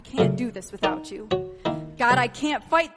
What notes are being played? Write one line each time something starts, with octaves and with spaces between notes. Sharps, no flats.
A#2 C#3 F#3 A3
D#4 A#4 D5 G5 A5 A#5
F#4 C#5
D#3 A#3 E4
C2